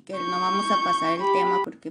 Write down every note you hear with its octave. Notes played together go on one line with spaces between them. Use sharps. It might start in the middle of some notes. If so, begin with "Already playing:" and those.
C#6 G6
G4 B5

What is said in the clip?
que no vamos a pasar el tema porque